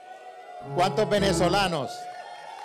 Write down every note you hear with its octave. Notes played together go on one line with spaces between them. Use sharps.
C#3
C#2 E3 F3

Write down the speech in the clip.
¿Cuántos venezolanos?